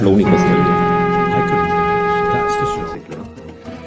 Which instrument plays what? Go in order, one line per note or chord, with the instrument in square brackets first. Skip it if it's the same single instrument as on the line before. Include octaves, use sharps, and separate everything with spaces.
[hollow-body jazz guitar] C2 F2 F#3 [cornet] G#4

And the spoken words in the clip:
lo único cierto.